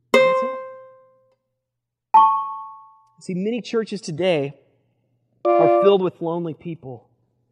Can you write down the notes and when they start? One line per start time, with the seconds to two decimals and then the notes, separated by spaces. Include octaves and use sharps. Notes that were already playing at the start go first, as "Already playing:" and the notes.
0.14 C5
2.14 A5 C#6
5.45 F4 D5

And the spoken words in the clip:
And that's it. See, many churches today are filled with lonely people.